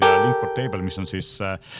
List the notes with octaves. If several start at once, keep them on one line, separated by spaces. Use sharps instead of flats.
G4 A4 A#4 G#5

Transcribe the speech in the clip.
ja Link Portable, mis on siis äh,